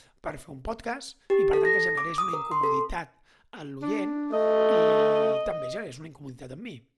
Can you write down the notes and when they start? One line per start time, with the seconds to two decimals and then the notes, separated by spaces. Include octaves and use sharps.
1.30 G4
1.53 A4
1.65 A#6
1.97 D6
2.18 D#6
2.33 A#4
2.51 C6
2.63 A4
3.82 D4
4.32 A3 D#5